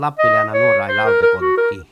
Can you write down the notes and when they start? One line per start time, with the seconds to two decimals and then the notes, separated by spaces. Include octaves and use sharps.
0.19 D#5
0.53 C#5
0.88 C5
1.06 A#4
1.22 A#4
1.41 F#4
1.58 A#4